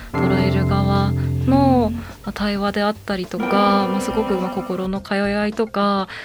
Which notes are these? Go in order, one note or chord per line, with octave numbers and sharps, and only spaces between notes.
F2 C3 C4 D4 A4 C7
G3 B3 C4 A#4 G5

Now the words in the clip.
捉える側の対話であったりとか、まあ、すごくま心の通い合いとか